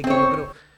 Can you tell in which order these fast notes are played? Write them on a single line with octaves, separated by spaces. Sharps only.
C4 C5 C#5